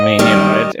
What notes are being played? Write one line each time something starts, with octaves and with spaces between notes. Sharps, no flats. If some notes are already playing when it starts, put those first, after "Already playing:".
Already playing: D#5
D#3 G3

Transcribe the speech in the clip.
mean, you know, it,